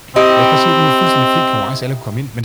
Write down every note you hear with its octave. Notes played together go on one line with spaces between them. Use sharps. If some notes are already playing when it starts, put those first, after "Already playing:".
C4 D#4 E4 G4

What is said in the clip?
Lad os bare sige, at nu er fuldstændig fri konkurrence, alle kunne komme ind, men